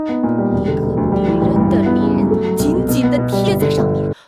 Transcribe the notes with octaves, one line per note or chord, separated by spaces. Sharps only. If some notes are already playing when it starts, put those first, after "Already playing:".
Already playing: D#4
B3
A#2
G3
E1
D3
E1
D2
G3
E3
A1
G2
E4
B3
C#3
F#3
A3
F#3
C2
B2
B2
B3
B2
G3
G1
D3
G1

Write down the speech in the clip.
一个女人的脸紧紧的贴在上面，